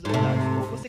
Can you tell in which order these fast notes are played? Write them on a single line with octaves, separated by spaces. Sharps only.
G#2 A3 C3